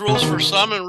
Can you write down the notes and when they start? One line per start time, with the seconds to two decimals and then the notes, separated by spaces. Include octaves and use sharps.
0.08 C3
0.15 B3
0.22 D#3